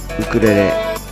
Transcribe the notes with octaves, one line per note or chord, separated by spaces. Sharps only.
E3
E3
E4 B4
A3
A3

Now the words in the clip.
ウクレレ